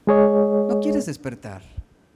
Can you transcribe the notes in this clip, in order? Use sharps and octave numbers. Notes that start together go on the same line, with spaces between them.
G#3 G#4 C#5 D#5